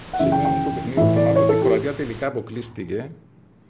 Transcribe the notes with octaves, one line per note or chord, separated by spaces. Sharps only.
F#5
F#2 C#3 E3 E5
G5
G5
A2 E3 E5
D5
C#5
A4
G4